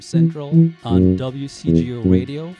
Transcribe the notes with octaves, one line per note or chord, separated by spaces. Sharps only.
E3
E3
F#2
E2
F#2